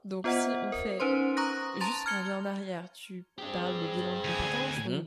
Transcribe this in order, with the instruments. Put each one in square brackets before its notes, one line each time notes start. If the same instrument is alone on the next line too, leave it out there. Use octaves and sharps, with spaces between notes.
[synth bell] B3 F4 C5 D#5 F#5
A#4
C#4 D#4 B4 C5 C6
A#5 C#6 D#6 F#6 A#6
A5 A#5 C6 A6 F7
F6 G#6 C#7 G7
[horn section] C4 G#4 [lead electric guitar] D4 G4
[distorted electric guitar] D2 [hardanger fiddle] G#5